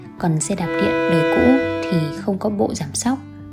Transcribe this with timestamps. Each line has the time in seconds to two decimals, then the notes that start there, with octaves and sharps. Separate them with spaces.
0.61 E4 B4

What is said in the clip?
còn xe đạp điện đời cũ thì không có bộ giảm sóc.